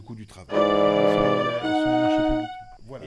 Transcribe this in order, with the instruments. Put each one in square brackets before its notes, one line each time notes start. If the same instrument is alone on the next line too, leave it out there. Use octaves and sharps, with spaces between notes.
[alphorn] G#2 [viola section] E3 D5
[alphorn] D#4 [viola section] F#5